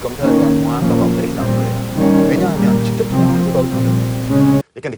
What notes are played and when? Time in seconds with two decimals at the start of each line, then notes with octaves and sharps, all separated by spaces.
0.21 D#3 A#3 C#4
0.79 A#2 F3 A#3 C#4
1.38 A#2 G3 C4
1.96 D#3 G3 A#3 C#4
2.53 A#2 G3 A#3
3.12 C3 F3 C4
3.70 A#2 G3 C4
4.28 C#3 G#3 C#4